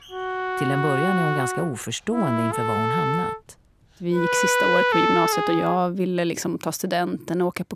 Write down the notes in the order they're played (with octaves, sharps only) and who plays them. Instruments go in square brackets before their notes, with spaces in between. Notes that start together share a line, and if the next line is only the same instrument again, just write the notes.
[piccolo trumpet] F#4
E4
A4
B4
A4
G#4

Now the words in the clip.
Till en början är hon ganska oförstående inför var hon hamnat. Vi gick sista året på gymnasiet och jag ville liksom ta studenten och åka på